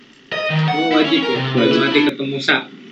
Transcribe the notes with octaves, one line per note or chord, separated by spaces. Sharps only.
D#5
D#3
F#5
E4
C#4
A#4
C3
B4
E4
D4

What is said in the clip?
Oh wajib ya. Wajib. Mati ketemu sa.